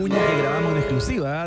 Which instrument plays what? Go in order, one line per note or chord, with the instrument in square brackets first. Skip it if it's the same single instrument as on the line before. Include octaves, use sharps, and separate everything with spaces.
[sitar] A2 G3 G#3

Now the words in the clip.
cuña que grabamos en exclusiva ¿ah?